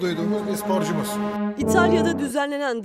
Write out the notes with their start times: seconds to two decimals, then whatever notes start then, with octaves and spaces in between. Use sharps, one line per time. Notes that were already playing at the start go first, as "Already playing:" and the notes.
0.11 G#3
1.61 F#2 D#3 G3 A3